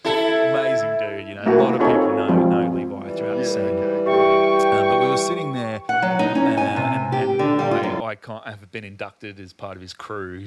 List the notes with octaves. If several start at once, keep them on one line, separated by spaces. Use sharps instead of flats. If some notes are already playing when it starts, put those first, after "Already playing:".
E4 A4
A3 A#3 E4 F#4
C4 D#4 F4 G#4 A4 C#5
F3 G#3 C4 F4 G#4
E3 G3
G4 E5 G5 C#6
F#5
F#3
D#4
C#4
G#5
C3
G4
D3
G3
F4
F#2